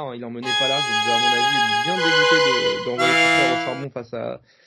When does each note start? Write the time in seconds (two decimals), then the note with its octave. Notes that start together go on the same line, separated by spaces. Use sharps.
0.43 G#4 G#6
1.94 B4 C6 F#6
2.99 E3 F5